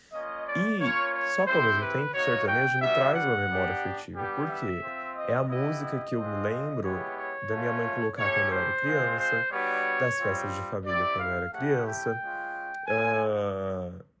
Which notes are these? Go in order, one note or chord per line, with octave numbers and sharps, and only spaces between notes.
A#3 C#4 F4 D#5
D5
A#3 C#4 F4 C#5
C#5
C4 E4 G4 C5
B4
A#3 D#4 F#4 C#5
G5
G3 B3 D4 F#4 E5
F#5
B3 D4 G4
G3 B3 D4 G4
E5
C4 F4
D#5
B3 E4 G4 D#5
D#5
G#3 C4 F4
D#5
G#3 B3 E4 G4 C#5
C#5
A3 C#4 F4
A3 C#4 E4 G4 C#5
C5
G#3 C4 F4
C5
G3 B3 D4 F#4 C#5
G3 C4 F4
C4 E4 G4 D5
F5
A3 C#4 E4 G4 F#5
G5
G#3 C#4 F4
G#3 C4 F4 G#5